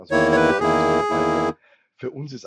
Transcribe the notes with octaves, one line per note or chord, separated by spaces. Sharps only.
E2 D#3 A#3 E4 C#5
C#5
B4
G4
E2 D#3 A#3 E4 G#4
E2 D#3 A#3 E4